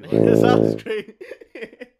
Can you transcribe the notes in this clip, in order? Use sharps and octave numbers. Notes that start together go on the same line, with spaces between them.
A1